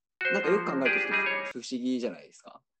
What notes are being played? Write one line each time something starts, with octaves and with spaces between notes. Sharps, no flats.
F#4 C5
F3 A#3
D4 G4 G#4 D5
G3 D#4 G#4
C#5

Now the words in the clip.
なんかよく考えるとちょっと不不思議じゃないですか。